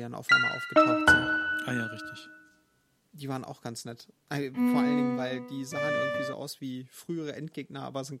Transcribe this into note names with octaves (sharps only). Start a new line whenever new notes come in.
F6 B6
D#4 E6
F#6
B3
D5